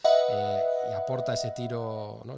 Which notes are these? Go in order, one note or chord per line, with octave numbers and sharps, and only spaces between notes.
B4 D#5 E5 F#5